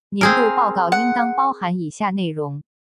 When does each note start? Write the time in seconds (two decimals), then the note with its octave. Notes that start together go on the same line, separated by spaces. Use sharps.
0.21 C4 G#4 A#4
0.92 F#5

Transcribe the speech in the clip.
年度报告应当包含以下内容：